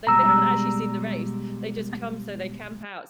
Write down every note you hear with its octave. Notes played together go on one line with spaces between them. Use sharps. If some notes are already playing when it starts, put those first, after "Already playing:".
B2 G3 G#3 A#5 E6